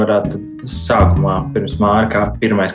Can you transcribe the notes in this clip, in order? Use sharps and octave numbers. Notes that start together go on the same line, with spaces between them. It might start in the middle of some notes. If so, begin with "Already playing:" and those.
D#4
E2
F2
D3
C#3
E2
A#1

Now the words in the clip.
varētu sākumā, pirms Mārka, pirmais,